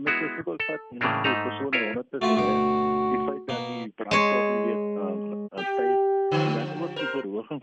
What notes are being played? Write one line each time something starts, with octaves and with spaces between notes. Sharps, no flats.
G#3 B3 E4 F#4
A4
A2 C#3 E3 A#3 D4
G#2 A3 D#4 A#5
E4 F4 A#4 C#5
A3 F4 F#4 E5
D2 B2 F#4 G4
B2 A#3
G#3 C#5
G4
D3 F3
A#4 C5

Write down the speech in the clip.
met byvoorbeeld vat en ek sê persone 100% reg, die feit dat die brandstof, jy weet, uh, styg en dan ook die verhoging